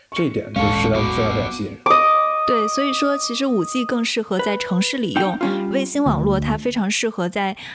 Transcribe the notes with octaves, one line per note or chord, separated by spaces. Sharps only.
C#6 C#7
D#1 G#1 G#3 C#4 A4 F5 C#6
F#3 B3 F#4 D6
D#5 D6
B4
D#4 G5
G3 C#4 F4
D2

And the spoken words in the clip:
这一点就是实在是非常非常吸引人的。对，所以说其实五 G 更适合在城市里用，卫星网络它非常适合在